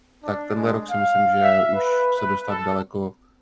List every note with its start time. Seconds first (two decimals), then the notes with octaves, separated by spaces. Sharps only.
0.24 D4
0.55 G#3
0.90 F5
1.42 E5
1.74 B4
2.17 B4
2.48 A4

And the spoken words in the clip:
tak tenhle rok si myslím, že už se dostat daleko